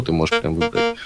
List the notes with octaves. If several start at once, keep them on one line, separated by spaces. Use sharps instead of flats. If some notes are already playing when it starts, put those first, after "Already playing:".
A#3
A#3
A#3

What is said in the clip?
ты можешь прям выбрать